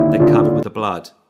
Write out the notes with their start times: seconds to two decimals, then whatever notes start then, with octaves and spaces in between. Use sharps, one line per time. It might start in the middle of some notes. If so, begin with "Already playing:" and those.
Already playing: D#2 D3 E4
0.20 D3 F4